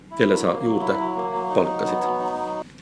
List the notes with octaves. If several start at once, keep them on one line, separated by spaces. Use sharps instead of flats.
E4
F#3
A#3
F#3
E4
F#3
A#3
F#3
D#4
F#3
B3
F#3
D#4
F#3